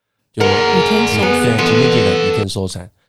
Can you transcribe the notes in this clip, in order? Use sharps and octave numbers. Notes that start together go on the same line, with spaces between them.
G#4 A#4 F#5
B3
B3 A4 C6